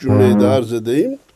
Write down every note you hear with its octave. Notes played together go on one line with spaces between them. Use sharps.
G#2